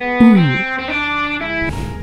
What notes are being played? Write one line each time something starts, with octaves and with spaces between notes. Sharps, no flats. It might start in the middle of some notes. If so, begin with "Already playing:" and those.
Already playing: B3
C4
C4
D4
E4